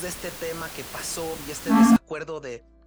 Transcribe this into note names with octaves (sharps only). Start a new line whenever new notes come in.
A3 A#3 C#4